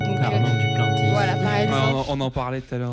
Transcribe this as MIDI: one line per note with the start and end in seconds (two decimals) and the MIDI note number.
0.01 1.92 45
0.01 1.92 49
0.01 1.92 78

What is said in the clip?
Donc, euh, Duplantis. voilà, par Ouais, exemple. on, on en parlait tout à l'heure.